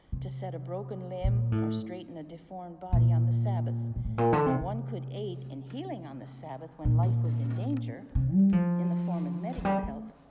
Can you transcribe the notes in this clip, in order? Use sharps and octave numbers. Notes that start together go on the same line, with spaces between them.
C3
A#2
A2
A#2
A#2
A2
A#2
D3
C3
C3
A#2
C3
G3
F3
F3
G3
A3